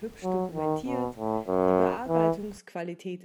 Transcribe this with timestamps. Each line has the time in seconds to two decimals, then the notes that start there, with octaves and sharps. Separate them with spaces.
0.23 F#3
0.54 D#3
0.86 B2
1.16 A2
1.47 F#2
2.08 E3